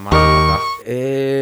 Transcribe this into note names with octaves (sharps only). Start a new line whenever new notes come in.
D#2 G4 A#4 D#5 C#6